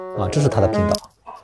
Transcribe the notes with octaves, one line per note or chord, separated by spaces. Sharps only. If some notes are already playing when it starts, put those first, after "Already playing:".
Already playing: F#3
G#2
E3
A2
G#3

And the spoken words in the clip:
啊，这是他的频道，